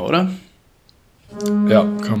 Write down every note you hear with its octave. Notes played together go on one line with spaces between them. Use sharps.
G#3